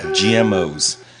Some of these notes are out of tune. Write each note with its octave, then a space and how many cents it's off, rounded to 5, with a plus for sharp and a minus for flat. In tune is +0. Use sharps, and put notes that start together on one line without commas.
G4 -45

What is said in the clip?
of GMOs.